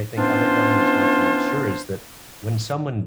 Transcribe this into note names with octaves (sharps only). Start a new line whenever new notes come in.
E3 B3 C#4 D4 F4 C5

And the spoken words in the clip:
I think other governments want to make sure is that when someone